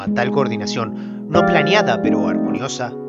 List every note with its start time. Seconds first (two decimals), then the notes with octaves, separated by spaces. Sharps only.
0.07 G#3
1.35 F3 G#3 G4 D5 F5
2.03 A3 C4 D#4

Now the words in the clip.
a tal coordinación no planeada pero armoniosa